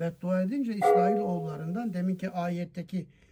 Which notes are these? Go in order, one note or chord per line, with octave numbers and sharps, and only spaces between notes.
G#4 B4 C5 F5 F#5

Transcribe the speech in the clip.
beddua edince İsrail oğullarından deminki ayetteki